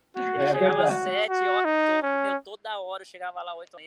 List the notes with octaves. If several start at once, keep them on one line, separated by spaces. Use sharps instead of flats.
F#4
G#4
F#4
F#4
D#4
C#4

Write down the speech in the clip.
Ele é chegava às 7 horas, to, meu, toda hora eu chegava lá 8 horas,